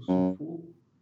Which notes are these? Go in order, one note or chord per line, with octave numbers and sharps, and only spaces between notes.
F#2